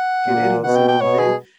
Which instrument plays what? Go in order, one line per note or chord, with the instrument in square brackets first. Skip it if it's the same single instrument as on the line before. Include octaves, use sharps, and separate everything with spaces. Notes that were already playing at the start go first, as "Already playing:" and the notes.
Already playing: [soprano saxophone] F#5
[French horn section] A#2
[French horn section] B2 [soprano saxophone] F#5
[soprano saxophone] G5
G5
[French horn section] B2 [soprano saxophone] C#5
[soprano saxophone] G#4